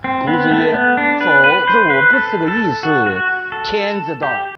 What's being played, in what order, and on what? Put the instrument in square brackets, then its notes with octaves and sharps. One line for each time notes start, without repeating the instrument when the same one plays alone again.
[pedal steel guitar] C4
B3
A3
B3
D4
B4
B4
C5
B4
A4
A4
F#4
F#4
A4
G4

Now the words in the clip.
孔子曰：“否，这我不是个意思。天之道，